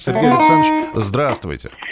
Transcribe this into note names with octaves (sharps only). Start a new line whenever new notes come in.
F#3
A3
B3
F4
D#4